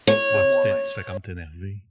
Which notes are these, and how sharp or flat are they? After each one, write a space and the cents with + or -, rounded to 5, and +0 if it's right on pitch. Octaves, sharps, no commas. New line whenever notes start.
C#5 -15